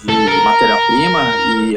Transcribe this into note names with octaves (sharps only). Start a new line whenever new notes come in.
A4
A#4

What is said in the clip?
de matéria-prima e